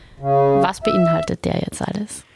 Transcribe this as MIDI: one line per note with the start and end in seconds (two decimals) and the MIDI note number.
0.20 0.63 49
0.84 1.23 76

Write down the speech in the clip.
Was beinhaltet der jetzt alles?